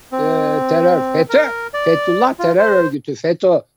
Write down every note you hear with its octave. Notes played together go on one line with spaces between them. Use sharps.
C4
A#4
D5
F4
C5